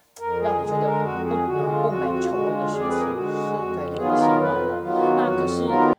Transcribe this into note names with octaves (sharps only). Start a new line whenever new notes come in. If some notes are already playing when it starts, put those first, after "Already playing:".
F2 A#4
G#4
D3 G#3 G#4
G#4
A#4
F2 F#4
G#4
D3 G#3 F#4
F4
F2 F#4
F4
F#4
F4
D3 G#3 F#4
F4
F2 G#4
D5
B4
A#4
G#4
D3 G#3 F#4
G#4
F2 F#4
D#3 F#3 B3 F4 G#4
G#4
A#4
F2 B4
F4
D#3 F#3 B3 F4
F#4
F2 F#4
D#3 F#3 B3 F4 A#4